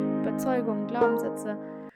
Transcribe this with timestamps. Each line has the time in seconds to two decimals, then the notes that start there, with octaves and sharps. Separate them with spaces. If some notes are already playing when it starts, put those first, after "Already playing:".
Already playing: D#3 G#3 C4 D#4
1.01 A#4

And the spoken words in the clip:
Überzeugungen, Glaubenssätze,